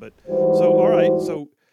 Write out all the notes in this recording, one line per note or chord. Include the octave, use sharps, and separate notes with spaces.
G#2 E3 G3 F#4 C5